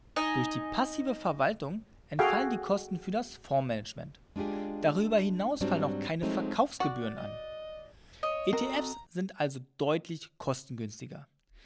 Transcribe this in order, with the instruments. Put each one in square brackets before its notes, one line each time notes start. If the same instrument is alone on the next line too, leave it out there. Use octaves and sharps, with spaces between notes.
[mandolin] D#4 D#5 G#5
[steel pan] F#4 G#4 A4 F5 G5
[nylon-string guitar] G#3 D4 F4 G4 G#4
G#2 F#3 G3 C4 D4
F3 F#3 G#3 A3 C4 D#4
[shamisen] F#4 [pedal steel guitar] D5 D6 F#6
[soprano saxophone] D#5
[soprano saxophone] C#5 [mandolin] D#5
[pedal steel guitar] C4 F#4 A4 [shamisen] A#4 [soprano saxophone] A#5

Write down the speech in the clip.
Durch die passive Verwaltung entfallen die Kosten für das Fondsmanagement. Darüber hinaus fallen auch keine Verkaufsgebühren an. ETFs sind also deutlich kostengünstiger.